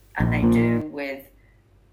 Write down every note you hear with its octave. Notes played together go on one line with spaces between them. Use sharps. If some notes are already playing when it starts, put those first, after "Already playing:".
A#1
A#2